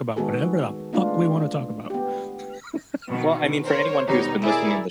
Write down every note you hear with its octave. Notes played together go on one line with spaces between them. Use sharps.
D#3 G#3 B3 F#4 G#4 A4
G#3 A3 B3 D4 F4
B3 G4
B2 D#3
A#4 C5 C#5
D#2 B2 G3 D#4 C#5
E4 G#4 A#4 D5